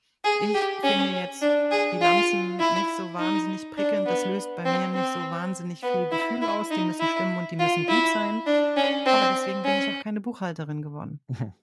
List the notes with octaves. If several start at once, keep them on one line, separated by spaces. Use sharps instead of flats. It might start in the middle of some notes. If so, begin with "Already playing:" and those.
G#4
G4
C#4
D4
G#4
F4
E4
D#4
D4
B3
C4
C4
B3
E4
E4
D#4
E4
F4
E4
D4
C#4
C4
C#4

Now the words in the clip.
Ich finde jetzt Bilanzen nicht so wahnsinnig prickelnd. Das löst bei mir nicht so wahnsinnig viel Gefühl aus. Die müssen stimmen und die müssen gut sein. Aber deswegen bin ich auch keine Buchhalterin geworden.